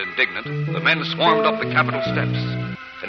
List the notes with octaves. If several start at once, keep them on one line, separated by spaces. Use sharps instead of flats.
B6
D3
E3
A3
B2
E5
B1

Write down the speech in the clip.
indignant, the men swarmed up the Capitol steps. In